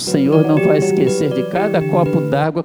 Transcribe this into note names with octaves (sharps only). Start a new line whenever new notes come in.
F#3 B4
E3
D5
F#3
G4
G3
F#3 G4
B4
D5
E3 G4
D3 G4
D3 B4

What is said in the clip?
Senhor não vai esquecer de cada copo d'água